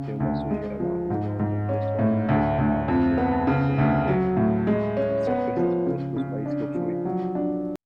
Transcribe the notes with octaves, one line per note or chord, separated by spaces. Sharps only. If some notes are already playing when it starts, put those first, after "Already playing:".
Already playing: C#3
D2
G#3
F3
G#2
G#2
C#4
A2
D2
D2
F2
B3
C#3
D2
F#3
A2
G#3
C#4
B3
F3
C#3
C#3
D4
F3
F#3
D4